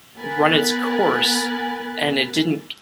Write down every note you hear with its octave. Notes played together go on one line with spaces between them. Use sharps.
B3 A#4 G#5 B5 F#6 A6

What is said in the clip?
run its course, and it didn't.